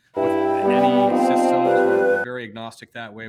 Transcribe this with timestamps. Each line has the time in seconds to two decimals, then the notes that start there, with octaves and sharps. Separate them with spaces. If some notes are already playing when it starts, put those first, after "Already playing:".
0.16 G2 E4 G5
0.63 G3 B3
1.11 F3 C4 D#4
1.66 G3 B4